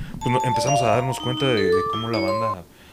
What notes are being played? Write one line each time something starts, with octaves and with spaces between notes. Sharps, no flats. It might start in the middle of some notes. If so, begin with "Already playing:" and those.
A5
A5
D5
F5
A#5
D#4
D#4
A4
D6
E4
C#5
C6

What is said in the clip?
pues no- empezamos a darnos cuenta de, de cómo la banda